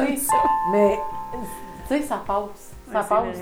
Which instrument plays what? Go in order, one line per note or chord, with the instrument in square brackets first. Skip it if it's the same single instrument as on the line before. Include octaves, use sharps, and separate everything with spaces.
[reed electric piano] A5 C6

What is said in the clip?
Mais, sais, ça passe. Ça Ouais, c'est passe.